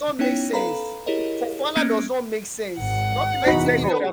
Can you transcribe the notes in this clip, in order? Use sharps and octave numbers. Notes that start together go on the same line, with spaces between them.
B3 C#4 D#4 E4 C#5 G5
A4 B4 F5 A#5 B5
E4 G4 G#4 A#4 C#5 D#5
A#3 B3 C#4 F#6 G#6 D7
G#1 F#5
E2 C3 E3 D#4 F#4 B5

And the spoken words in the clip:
not make sense. For Fana, does not make sense. Nothing makes 90 sense in million